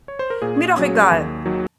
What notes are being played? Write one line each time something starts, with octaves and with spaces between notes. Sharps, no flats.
C#5
C5
A#4
A#2 G#4
F#3 C#4
D#2
D#3 F#3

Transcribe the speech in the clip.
Mir doch egal.